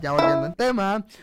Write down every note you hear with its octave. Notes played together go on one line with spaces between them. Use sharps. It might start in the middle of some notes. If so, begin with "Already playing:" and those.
E4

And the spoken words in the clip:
Ya volviendo en tema,